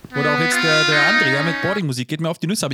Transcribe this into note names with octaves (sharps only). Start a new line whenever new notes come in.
B3
F4
D#4
C#4